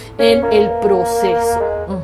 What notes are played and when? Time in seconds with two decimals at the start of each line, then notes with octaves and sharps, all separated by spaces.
0.19 C#4
0.43 A#3
1.60 G#3